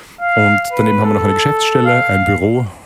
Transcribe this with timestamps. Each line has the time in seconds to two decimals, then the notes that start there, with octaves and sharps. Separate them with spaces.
0.21 F5
0.72 B4
1.05 A4
1.86 F5